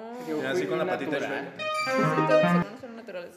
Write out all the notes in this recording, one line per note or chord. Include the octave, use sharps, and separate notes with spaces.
D#5
D7
C4
D#3
D#4
D#5
F3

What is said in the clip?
Yo Y con la patita de natural. Sí, todos mis hermanos son naturales.